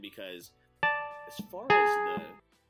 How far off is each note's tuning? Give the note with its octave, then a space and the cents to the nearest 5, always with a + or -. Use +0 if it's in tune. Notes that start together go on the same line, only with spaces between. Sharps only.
D5 +0 A5 +0
G#4 +0 A#5 -45